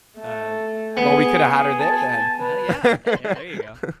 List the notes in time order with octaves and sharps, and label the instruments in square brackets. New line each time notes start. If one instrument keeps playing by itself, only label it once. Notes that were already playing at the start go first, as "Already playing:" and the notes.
[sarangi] A3
[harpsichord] B3 [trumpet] G#4 [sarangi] G#5
[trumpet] A5
B4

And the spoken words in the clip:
Um, well, we could have had her there then. uh, yeah, yeah, there you go.